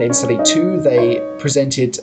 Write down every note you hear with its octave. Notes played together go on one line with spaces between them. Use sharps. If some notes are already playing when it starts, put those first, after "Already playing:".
Already playing: A#4
C#4
D#4
C#5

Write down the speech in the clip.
in study two they presented